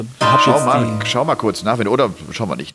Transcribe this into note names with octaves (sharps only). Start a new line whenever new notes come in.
D#4 F4 B4 C5 D5 A5